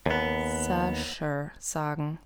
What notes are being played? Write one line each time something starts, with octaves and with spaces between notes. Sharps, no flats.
D#2 B3